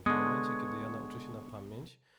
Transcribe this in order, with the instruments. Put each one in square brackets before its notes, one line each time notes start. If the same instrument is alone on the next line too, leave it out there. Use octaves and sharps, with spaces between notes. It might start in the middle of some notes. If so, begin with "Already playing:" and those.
[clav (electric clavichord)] D3 G#3 [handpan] B3 [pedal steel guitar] C#5 [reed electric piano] D#6